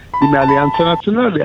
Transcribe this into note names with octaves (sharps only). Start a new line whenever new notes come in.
B5
A5
A5
B5
A5